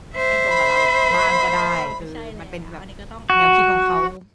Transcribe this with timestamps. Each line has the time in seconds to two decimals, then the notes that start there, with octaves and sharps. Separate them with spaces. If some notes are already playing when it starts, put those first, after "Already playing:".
0.16 C5 E5
0.50 B5
3.30 F#4